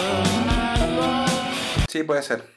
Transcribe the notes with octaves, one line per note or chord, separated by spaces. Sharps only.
G2
E2
A#3
E3 E5
E2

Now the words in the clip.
Sí, puede ser.